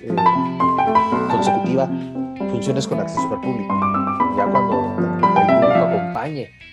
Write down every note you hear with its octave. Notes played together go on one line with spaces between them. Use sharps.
F3
A5
B5
C3
F2 C6
G5
A3
B5
B1 C6
A5
G3
G5
F3
C3
C4
G3
A3
E3
C4 B5
G3
G2 C6
D6
C4 E6
D6
E2 B5
B5
G3
B5
G1 A5
F3
G3 B5
G5
C3 E5
D5
F5
F3 E5
F5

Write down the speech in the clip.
eh, consecutiva funciones con acceso al público. Ya cuando el público acompañe